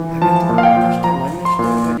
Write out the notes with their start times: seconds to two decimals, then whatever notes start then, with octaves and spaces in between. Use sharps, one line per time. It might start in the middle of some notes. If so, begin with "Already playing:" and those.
Already playing: E3
0.22 F3 A5
0.49 A#2
0.58 F5
0.63 G5
0.76 F3
1.04 F3 A#5
1.31 F3
1.45 C6
1.59 A#2